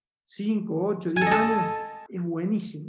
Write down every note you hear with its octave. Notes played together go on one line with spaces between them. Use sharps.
G#5
A4
D#5
A4